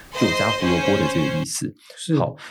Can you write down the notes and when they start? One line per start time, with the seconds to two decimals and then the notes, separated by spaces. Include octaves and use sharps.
0.14 C5 D#5 C6
0.63 C#4 C5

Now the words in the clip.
就加胡萝卜的这个意思是好。